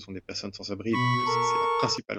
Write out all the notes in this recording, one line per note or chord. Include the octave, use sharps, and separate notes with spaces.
B2 B5 C#6
A4 A#4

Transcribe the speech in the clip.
sont des personnes sans abri, donc c'est la principale